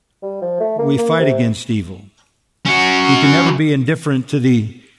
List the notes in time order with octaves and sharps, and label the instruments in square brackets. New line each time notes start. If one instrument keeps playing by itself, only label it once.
[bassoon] G3
F3
A3
A#3
A#3
C3
[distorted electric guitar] C#4 F#4